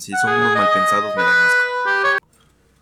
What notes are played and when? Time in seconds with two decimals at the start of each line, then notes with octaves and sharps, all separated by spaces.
0.13 F#5
0.27 G#4
0.55 D#5
1.18 B4
1.86 G4
2.04 C#5